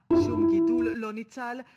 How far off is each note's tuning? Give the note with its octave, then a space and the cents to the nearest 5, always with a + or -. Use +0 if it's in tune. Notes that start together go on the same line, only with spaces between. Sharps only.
E4 +15